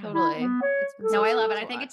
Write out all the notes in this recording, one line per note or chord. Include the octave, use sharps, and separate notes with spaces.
E4
B3
C#5
A4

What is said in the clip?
Totally. It's been so No, I love it. I to think it watch.